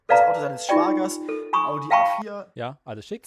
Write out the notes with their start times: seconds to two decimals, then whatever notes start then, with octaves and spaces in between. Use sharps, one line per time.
0.09 A4 B4 D5 F5 A5 A#5
0.69 D#4 F4 G4 D5 G5
1.29 A4
1.53 G#5 B5 C#6 D#6
1.91 E5 F5 G5 A5 B5 C#6